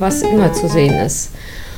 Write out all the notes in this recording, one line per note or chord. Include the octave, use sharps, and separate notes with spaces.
D4
G#4
E3
G#4
G#3
G5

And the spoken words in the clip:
was immer zu sehen ist.